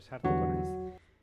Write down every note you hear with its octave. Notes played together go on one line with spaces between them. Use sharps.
E2 D3 F#3 G3